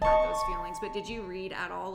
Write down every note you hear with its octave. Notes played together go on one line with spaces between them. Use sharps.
D#5 A5 C#6